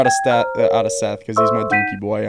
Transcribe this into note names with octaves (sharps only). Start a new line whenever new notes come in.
G5 G#6
C5 A#5 F6
A#4 C#5
A4 C5 E5 C6 C#6 E6
D#4 F#5 G6 B6 D#7